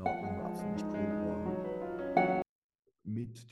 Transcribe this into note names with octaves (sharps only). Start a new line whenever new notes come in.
F3 F#5
G#3
F3
G#3
D#4
G#3
D#4
D#4
F#3
B4
F4
C#4
F#3 F#5